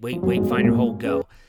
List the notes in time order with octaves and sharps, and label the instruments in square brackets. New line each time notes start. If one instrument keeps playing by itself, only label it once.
[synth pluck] F3
[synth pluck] F#2 F#3 [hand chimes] B3 F#4 C#5 G#5
[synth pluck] G#2 G#3
A#3
G#3
A#2 A#3
[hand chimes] C#4 G#4 B4